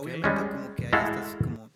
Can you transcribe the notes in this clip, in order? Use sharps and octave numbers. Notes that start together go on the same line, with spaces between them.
G3 G#3 C#4
G#3 A3 E4 F#4 A4 F5